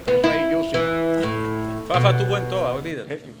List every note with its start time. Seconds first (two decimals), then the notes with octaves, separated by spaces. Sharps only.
0.08 B3
0.23 E4
0.74 E3
1.23 A2
1.94 B2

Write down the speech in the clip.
preso ahí, yo sí. Fafa tuvo en toda, olvídate.